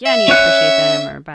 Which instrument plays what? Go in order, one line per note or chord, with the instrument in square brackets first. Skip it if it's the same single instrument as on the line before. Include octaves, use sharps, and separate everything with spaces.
[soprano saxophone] E5
[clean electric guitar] C#4 C#5 F#5